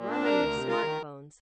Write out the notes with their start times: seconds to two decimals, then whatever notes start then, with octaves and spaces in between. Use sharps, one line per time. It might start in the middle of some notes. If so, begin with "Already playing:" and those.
Already playing: A#2
0.09 D4
0.24 C3 A#4
0.38 D2
0.53 C3
0.67 F4 A#4
0.82 D#3